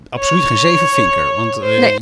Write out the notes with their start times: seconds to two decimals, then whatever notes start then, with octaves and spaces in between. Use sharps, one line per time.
0.20 C#5
1.62 C5